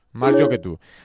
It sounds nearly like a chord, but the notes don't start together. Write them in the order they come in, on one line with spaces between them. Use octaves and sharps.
G#4 D4 E4 C#5